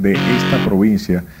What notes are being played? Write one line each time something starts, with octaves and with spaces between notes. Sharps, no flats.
C#3 F#3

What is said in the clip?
de esta provincia